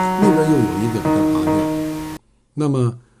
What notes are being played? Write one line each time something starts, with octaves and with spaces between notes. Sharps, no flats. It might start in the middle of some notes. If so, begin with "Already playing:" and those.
Already playing: F#3
D#3
D#3
D#3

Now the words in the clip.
那边又有一个给它拔掉。那么